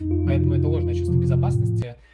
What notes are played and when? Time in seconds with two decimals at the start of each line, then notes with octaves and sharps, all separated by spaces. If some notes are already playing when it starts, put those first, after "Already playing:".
Already playing: F2 D#4
0.11 F4
0.25 C3 F3
0.39 F#4
0.67 F2 F4
1.08 C3 F3
1.51 A2